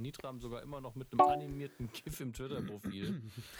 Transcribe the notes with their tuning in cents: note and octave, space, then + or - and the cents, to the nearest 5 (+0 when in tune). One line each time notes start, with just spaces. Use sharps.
D4 -5 F#4 -10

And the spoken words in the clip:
Nitram sogar immer noch mit einem animierten GIF im Twitter-Profil.